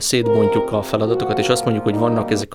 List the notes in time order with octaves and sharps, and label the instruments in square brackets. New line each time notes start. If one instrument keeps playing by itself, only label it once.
[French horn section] F2 C3 F3 A#4
A#2 F3 A#3 F#4
F4
B2 G3 A#3 D#4